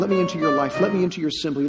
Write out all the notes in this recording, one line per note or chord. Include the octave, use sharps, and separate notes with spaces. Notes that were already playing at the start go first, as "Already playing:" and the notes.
Already playing: A2 F#3 A3 D4
C#5
D5
C3 D#3 F#3 D#5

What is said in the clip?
Let me into your life. Let me into your assembly.